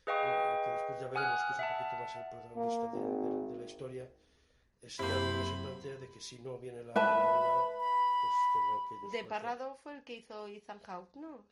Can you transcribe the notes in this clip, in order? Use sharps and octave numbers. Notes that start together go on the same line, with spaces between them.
G#4 B4 D#5 F5 G5 C#6
F#5 G#5 D#6 F6 F#6
E5 F#5 A5
A#3
G#1
F#2 C3 A#3 E4 C5 B5
B4 E5 A5 B5
B5